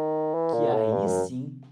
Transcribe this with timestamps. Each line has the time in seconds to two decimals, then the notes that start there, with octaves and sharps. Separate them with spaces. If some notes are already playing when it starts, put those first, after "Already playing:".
Already playing: D#3
0.34 E3
0.54 A#2
0.73 A2
0.92 G2
1.07 F#2